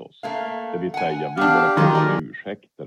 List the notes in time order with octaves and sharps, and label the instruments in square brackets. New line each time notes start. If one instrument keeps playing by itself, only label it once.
[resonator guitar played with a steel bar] A3 A#3 F5
F#5 G#5
[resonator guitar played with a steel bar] B3 D4 [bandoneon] G4 [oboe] F5
[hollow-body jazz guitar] D#3 F#3 [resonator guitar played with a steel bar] A#3 F4 A4 [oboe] A#4
[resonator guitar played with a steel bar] D5 G#5